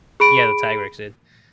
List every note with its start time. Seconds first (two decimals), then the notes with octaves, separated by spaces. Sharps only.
0.20 G#4 B5 D7